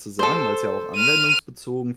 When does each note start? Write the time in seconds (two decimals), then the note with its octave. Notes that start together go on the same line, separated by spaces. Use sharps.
0.19 A4 C5
0.96 F6 D#7